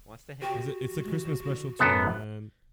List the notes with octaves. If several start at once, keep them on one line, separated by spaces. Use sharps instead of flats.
F#4 G4
F#2 B3 A4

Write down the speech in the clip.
wants to hang out. Is it, it's a Christmas special too, man.